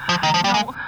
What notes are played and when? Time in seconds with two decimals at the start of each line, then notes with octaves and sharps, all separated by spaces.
0.09 F3
0.23 D#3
0.34 F3
0.44 G3
0.54 G#3